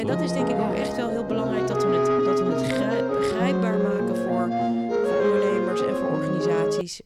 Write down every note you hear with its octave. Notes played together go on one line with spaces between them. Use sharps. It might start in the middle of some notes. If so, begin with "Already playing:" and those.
Already playing: C#2
F3 D#5
D#5
C#2
F5
C#2 D#5
D#5
C#2
C5
C3 A#4
F#4
C3
A#4
G#4
C3
C3
G#4
C3 A#4
C5
C#4
A#4
C#4 G#4
F#4
F#3
C5
G#3 C#5
C5
A#2
C#5
A#2 F5
F5
A#2
G#3 A#4
C#5
G#3 C5
C5
A#2 F4
G#4
C4
C#5
D#3
G#3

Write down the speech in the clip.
En dat is denk ik ja. ook echt wel heel belangrijk... dat we het, dat we het grijp, grijpbaar maken voor, voor ondernemers en voor organisaties...